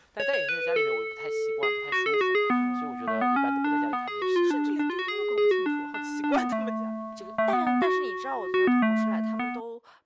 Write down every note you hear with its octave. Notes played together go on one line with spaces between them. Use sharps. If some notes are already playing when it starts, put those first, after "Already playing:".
C#5
C#5
B4
A4
G#4
F#4
A4
G#4
F#4
G#4
B3
A3
B3
C#4
D4
B3
G#4
F#4
F4
D4
D4
F4
F#4
G#4
G#4
F#4
D4
D4
D4
C#4
B3
A3
A3
B3
B3
F#4
F#4
B3
A3
B3